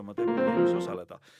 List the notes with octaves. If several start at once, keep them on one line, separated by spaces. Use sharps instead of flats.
F4
A#3
C4
A#3
F3